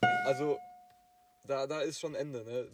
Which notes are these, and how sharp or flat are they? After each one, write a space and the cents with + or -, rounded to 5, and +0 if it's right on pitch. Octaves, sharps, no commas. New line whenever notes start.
F#5 -40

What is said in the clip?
Also, da, da ist schon Ende, ne?